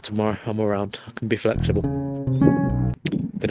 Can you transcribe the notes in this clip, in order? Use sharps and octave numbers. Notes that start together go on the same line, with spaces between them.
E1
C#3
C3
C#4
B1